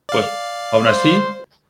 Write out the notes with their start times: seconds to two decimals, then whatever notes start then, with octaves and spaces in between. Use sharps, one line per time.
0.09 D5 F5
0.87 C5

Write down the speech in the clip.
Pues aún así,